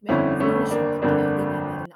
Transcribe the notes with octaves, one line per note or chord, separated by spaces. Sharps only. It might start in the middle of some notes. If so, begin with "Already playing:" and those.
G1 F2 D3 C#4 E4
A3 C#4
A#3 D4
G1 F2 D3 A#3 D4